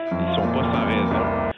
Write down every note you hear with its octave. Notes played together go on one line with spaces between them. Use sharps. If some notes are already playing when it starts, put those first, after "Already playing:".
Already playing: E4
F2
F4
A#2
F1
F1
A#3
C2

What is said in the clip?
ils sont pas sans raison.